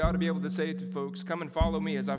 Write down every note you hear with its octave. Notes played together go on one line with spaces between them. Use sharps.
F#3
G3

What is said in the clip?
ought to be able to say it to folks, Come and follow me as I